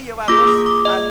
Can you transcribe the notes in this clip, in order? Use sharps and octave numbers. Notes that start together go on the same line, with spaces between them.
A#3 F4 G#4 D6
D#6
D6
D#5